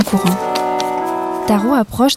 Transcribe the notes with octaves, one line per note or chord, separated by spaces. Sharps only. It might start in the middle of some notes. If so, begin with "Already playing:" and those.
B2 F#3 G4
A4
D4
E4
D4
E4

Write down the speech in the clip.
courant. Taro approche